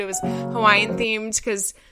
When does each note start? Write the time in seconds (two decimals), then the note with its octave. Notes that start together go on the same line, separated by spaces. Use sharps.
0.13 F#5
0.23 C#3 F#3 A#3 C#4 F5
0.77 A#4
0.89 C#3 F#3 C5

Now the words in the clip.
It was Hawaiian themed because